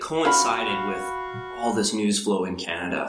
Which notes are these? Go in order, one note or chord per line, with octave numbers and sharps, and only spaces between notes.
F#4 F5 B5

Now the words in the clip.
coincided with all this news flow in Canada.